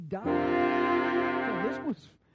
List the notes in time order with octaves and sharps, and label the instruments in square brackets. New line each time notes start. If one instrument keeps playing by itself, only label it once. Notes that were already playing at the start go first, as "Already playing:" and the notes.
[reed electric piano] F2 D4 A#4 [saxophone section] C3 [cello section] F4